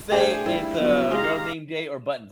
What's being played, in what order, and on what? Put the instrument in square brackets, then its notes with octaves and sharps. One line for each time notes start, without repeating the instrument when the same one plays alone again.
[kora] A3 D4 [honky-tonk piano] G4 G#4 C5
[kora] G3 F5 [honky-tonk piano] E4
[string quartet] F3 F#3 B3
[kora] G#3 F4 G#4 [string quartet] G4 F5 A#5